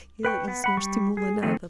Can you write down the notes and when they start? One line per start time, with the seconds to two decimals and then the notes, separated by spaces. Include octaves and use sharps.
0.25 B4 G5 C#6
0.48 B3
0.64 F#5 B5
0.77 G3 C#6
1.17 G#4
1.43 D#3 F3 A3 C4 G#4